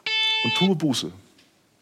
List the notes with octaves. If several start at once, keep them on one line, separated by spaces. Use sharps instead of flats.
A4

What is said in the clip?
und tue Buße.